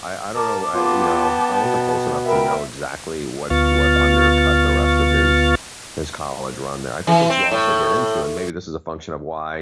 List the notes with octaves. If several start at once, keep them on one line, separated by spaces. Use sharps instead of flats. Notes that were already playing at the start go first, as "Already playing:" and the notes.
A#4 A5 D6
B3 F4 G5 A5
B2
A#4 E5 G5 B5
D2 B3 F4 C#6 F6 A6
E3
C4
A2